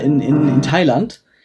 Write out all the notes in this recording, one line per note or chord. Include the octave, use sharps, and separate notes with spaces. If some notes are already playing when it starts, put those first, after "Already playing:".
Already playing: F2 D#3 A#3
C2 C3 D#3 G3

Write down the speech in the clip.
in, in, in Thailand